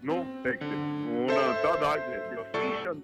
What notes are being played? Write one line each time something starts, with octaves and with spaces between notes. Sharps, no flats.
C4
D3
A4 C5 E5
C2 A4 D5 C#6